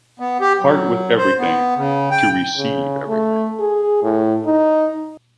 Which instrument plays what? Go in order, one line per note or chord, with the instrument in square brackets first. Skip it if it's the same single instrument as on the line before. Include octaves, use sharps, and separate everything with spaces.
[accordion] B3
G4
F#3
C5
B3
C#3
G5
[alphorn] C#3
A3
G#4
A2
D#4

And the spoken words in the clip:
Part with everything to receive everything.